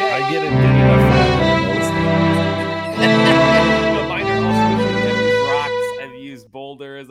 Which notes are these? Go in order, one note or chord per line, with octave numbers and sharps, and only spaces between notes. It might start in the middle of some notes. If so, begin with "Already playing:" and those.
Already playing: G4
D2 C3 G3
F#4
E4
G2 E3 G3 E4
D2 C3 E3 A3 E4
A1 A2 G3 G4
A4
B4